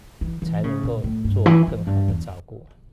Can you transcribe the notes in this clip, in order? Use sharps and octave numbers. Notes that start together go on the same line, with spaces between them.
E3
E3
C#3
A#2
A2
G2
E3
F3
G2
E2